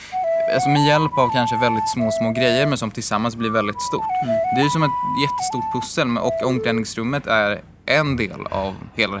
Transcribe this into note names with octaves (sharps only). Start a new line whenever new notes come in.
F#5
E5
F#5
A5
B5
B5
A5
E5
E5
D6
B5
A5
F#5
E5
F#5
B5
B5
F#5
A5
E5
F#4
A4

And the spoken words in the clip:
Alltså med hjälp av kanske väldigt små, små grejer men som tillsammans blir väldigt stort. Det är ju som ett jättestort pussel och omklädningsrummet är en del av hela det